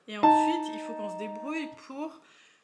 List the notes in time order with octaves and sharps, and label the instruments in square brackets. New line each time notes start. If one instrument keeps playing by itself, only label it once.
[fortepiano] D#4 A5